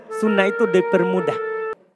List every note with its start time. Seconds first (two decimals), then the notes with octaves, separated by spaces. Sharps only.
0.09 A4
0.24 A#4
1.15 A4